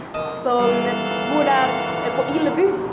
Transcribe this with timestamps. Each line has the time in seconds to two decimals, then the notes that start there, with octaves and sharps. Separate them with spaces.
0.14 A#4 D#5 A5
0.59 G2 E3 A4 A#4 F5 F#5